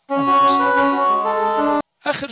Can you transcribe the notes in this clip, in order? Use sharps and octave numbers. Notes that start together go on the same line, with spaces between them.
C#4
F#4
C#4
B4
C#4
F#4
G#3
A4
G#3
D4